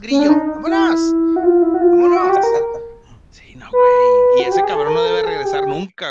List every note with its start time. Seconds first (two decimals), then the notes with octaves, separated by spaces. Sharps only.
0.10 C#4
0.19 D4
0.29 D#4
0.66 E4
1.36 F#4
1.43 F4
1.63 E4
1.74 F#4
1.81 F4
2.01 F4
2.16 F#4
2.29 G4
2.43 A#4
3.73 B4
4.40 F#4
4.52 G4
4.64 G#4
4.75 A4
4.87 A#4
5.06 A4
5.26 G#4
5.45 G4